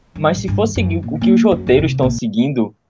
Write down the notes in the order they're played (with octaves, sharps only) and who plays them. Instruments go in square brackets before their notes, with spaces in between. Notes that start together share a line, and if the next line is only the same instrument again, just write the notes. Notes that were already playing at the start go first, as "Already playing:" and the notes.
[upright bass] G2
A#1
G2
D#2
F#2
A#2
A#3
F#2
F#1
C3
A#1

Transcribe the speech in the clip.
Mas se for seguir o que os roteiros estão seguindo,